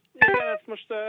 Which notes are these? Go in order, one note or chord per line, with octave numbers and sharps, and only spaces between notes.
A5
G4
B4
D#5